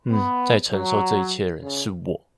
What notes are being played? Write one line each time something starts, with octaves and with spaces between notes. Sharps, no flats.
B3
F#3
C#3